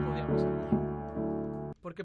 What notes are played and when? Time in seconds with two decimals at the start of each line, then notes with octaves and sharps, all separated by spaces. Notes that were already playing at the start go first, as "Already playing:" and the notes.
Already playing: D2
0.28 D3 F#3 A3 E4
0.72 D2
1.15 D3 F#3 A3 E4